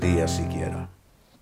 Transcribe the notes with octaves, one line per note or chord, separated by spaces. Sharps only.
F2 C3